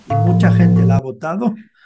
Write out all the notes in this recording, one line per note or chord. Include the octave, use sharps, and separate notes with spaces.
A2 F5
F3
A2
F3
A2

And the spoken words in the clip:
Y mucha gente la ha votado